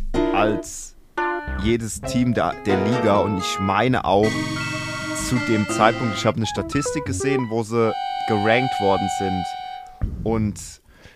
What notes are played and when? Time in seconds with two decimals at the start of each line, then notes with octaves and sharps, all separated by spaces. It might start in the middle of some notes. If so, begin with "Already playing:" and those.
0.14 D4 E4 F4 A#4 D#5
1.17 D4 F4
1.48 C2
1.62 C2
2.03 C#3 C4 E5
2.52 G#4
2.69 B2 E4 F4 G#4 A#4 B4 F#5
2.92 G#3 A#3 A4 A#4 D6 G6 A#6
3.11 F#2 F3 E6
3.39 G#4 C7
4.23 A2 C3 D#3 D#4 C#6 B6
4.56 F6 B6 E7
5.36 D4 F6 B6 C7
5.69 A2 C4 E4 F4 D#6 F6
6.44 G#5
6.56 E4
6.72 E6
6.86 B4
7.06 F#2
7.20 G4
7.39 B5
7.83 F#5 G5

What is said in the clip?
als jedes Team der, der Liga. Und ich meine auch, zu dem Zeitpunkt, ich habe eine Statistik gesehen, wo sie gerankt worden sind und